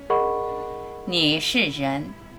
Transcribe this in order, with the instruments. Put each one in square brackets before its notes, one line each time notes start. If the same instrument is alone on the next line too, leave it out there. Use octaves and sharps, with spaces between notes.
[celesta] G#4 A#4 D#5 F#5 B5 C#6